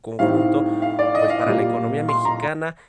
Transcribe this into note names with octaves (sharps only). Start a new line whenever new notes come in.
A2 G3 C4 D#4 F5
F5
D5
D#5
F5
A#2 G3 A#3
C6
A#5